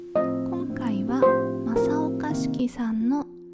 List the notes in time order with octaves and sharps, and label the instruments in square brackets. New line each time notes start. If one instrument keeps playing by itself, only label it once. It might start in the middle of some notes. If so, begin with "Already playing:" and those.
[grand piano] A2 F3 C4 [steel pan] D#5
[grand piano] A2 F3 C4
[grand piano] A2 F3 C4 [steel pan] C5
[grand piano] A2 F3 C4 [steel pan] A#4
[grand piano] C3 D#3 A#3 D#4